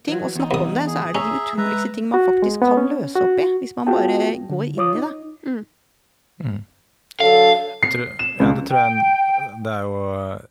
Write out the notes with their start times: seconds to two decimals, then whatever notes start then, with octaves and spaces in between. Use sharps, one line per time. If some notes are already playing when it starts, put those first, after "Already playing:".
0.08 E3 F#3
0.35 E2 D#4
0.51 C2 D#6
0.86 G#4
1.15 C#4 G#4 E5 A#5
1.58 G#3 B4 E5 A#5
2.14 F#4
2.42 G#3
2.62 B3
2.77 C#4
3.15 F#4
3.87 B3 F4 F#4 G#4 G5 A5
4.49 D3
4.77 F4 C#5 D6 D#6
4.95 D#4
7.20 D3 F#3 A4 F5
7.83 C7
8.19 E7
8.40 C#2
8.69 G5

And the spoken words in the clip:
ting og snakke om det, så er det de utroligste ting man faktisk kan løse opp i. Hvis man bare går inn i det. Mm. Mm. Tror, ja, det tror jeg Det er jo